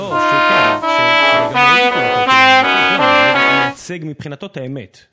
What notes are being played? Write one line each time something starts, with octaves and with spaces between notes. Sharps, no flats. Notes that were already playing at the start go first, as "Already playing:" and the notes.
D#4 F4
B2 F#3 A3
D4 E4
C#3 E3 A3
B3
G#2 D#3 F#3 B3
C4
F#2 D#3 F#3 B3 C#4
C4 D4
E2 B2 G#3 B3 C#4